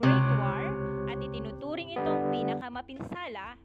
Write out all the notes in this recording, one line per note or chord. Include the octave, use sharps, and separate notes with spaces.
C#2 C3 C#5 F#6
D3 G3 B3